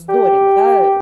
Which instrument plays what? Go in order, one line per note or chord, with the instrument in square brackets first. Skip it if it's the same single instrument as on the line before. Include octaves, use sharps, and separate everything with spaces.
[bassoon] G4